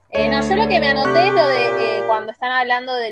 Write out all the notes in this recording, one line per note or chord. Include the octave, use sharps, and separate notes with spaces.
D2 A3 C#5
D3
C3 G4 C#6 F#6
A#2